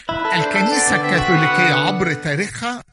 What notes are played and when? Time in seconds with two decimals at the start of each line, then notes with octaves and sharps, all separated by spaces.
0.09 E4 B4
0.25 A4
0.40 D4 C5
0.56 A4
0.71 B3 D5
0.87 D3
1.03 C4 E5
1.18 F#4
1.34 B3 F#5
1.50 D3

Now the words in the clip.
الكنيسة الكاثوليكية عبر تاريخها